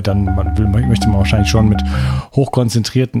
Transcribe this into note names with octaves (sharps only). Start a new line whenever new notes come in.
D2
D2
D2
D2
G3
D2
D2
D2
G3
D2
C3